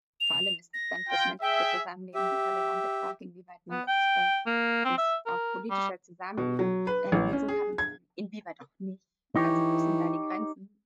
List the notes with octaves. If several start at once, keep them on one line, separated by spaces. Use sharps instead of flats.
F7
A#6
F4 G5
G#4 E5 G5
G4 E5
B3
G5
A#3
C4
E5
A#4
G3
B2
F#3
B4
A1
C#4
G#4
G#6
E3 D#4 G4 C#5